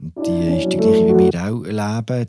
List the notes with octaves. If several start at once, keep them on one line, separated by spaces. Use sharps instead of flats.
D4 E4 D5
C#4 C#5
F#3
A3 A4
F#3 F#4